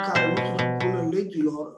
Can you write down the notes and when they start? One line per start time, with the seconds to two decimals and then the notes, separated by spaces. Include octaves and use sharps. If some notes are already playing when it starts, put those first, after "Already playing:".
Already playing: G3
0.15 B2 C5
0.37 B2
0.59 B2
0.80 B2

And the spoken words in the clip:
care nu se supune legilor